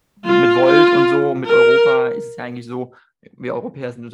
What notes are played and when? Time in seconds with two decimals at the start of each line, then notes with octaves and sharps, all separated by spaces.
0.25 F4
0.65 F4
1.46 A#4